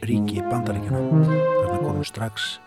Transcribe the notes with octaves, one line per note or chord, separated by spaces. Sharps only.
G#2
F4
G#2
C3
D#3
C5
F4
D3